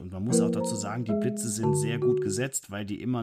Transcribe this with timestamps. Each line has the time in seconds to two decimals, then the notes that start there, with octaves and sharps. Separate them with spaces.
0.29 F3 A#3 E4 A#4 B4
0.58 C5 A#5
1.09 G#3 G#4 E5
1.63 D3 F#4 A5
2.02 F#4